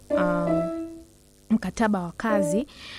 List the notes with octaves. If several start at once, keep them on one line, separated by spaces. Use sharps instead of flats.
D4 D5
E4 E5
D4 D5